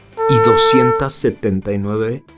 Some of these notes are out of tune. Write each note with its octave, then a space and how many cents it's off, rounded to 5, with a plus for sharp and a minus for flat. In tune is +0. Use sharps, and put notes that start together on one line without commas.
A4 +30